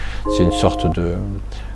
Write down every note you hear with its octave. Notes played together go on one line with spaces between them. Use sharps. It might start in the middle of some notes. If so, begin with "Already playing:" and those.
D#4 G#4 C5 C6
F5
F5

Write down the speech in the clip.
C'est une sorte de...